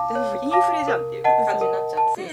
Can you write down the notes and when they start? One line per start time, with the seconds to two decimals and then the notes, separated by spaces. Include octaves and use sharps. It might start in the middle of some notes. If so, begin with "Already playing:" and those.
Already playing: F5 A5 D6
0.15 C#5
0.51 F5 A5 D6
0.88 A#4
1.24 D#5 F#5 A5
1.61 A#4
1.97 A5